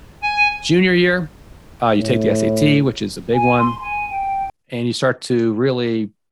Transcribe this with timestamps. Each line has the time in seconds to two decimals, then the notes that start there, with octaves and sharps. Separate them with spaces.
0.22 G#5
1.99 A2
3.33 G#5
3.57 C6
3.80 G#5
4.09 G5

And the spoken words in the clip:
Junior year, uh, you take the SAT, which is a big one, and you start to really